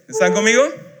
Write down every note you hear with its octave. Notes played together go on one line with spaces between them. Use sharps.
A4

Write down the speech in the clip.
¿Están conmigo?